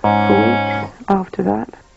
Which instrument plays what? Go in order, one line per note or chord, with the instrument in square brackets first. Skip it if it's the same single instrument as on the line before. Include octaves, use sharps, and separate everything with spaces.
[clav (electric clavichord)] G#2 [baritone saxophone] C#4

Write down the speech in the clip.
for weeks after that.